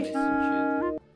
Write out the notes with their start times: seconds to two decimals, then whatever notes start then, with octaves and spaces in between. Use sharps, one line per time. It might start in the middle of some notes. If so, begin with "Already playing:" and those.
Already playing: D#4 A#4 D#5
0.15 C#4 D#4
0.52 A#4 D#5
0.82 F4